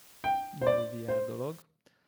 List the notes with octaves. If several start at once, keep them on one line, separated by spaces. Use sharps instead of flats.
G5
C5
D5
C5